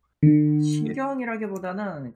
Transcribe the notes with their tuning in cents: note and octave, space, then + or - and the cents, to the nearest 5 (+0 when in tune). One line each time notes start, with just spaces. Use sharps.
D3 +40